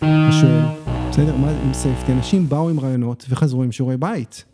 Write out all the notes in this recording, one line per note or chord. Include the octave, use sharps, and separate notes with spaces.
D#3
B1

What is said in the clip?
אתה שואל, בסדר, מה עם סייפטי? אנשים באו עם רעיונות וחזרו עם שיעורי בית.